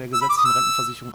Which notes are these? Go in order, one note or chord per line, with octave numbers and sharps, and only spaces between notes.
E6
B5
D6
D#6
E6